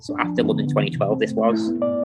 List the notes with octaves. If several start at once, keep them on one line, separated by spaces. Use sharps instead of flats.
D4
F3
B3
D3
D3
E3
C3
C4
A3
A3
E4
B3
D5